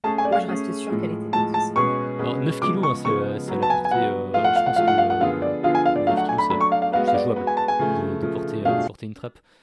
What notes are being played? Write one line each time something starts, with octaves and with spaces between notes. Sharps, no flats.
A3 C#4 G#4 A5
G#5
D5
F5
A3 C#4 G#4
A2 F3 G#3
A2 F3 G#3 A5
A5
B2 G#3 C#4 G#4 B4 C#6
B2 G#3 C#4 G#4 B4
C#3 F3 G#3 B3 D6
C#6
C#3 F3 G#3 B3 C#6
F#3 B3 F#4 B4
A5
G#5
G#5
F#3 B3 F#4 B4 F#5
F3 A3 F4 F5
F#5
F5
F#5
F3 A3 F4 F5
F#5
F5
F#5
D3 F3 B3 F4 G#4 F5
D5
D3 F3 B3 F4 G#4 F5
G#5
F5
D5
F#3 A3 D4 F5
F#5
G#5
B5
F#3 A3 D4 B5
C#6
F5
F5
G#3 B3 F#4 B4 F5
F5
D5
G#3 B3 F#4 B4
G#5
A5
G#5
C#3 F3 A3
C#3 F3 A3
B2 A3 D4 F4 G#4 F5